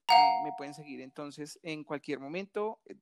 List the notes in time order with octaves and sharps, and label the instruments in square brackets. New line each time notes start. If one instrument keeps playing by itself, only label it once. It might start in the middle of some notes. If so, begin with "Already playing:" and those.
[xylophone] F5 F#5 A#5